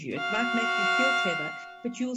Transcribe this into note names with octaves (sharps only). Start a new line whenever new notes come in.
F#4 F5